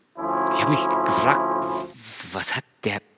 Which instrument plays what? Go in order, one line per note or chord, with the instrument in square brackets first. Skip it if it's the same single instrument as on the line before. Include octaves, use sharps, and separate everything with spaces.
[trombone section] D2 F3 C#4 E4